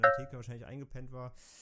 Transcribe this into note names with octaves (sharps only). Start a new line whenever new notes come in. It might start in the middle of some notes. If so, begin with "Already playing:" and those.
C#5 F5 E6 F#6 G6 A#6